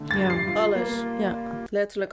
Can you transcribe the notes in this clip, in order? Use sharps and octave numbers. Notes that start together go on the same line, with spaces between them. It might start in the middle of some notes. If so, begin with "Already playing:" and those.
Already playing: D3 A3
A6
G3
C7
F4
A#3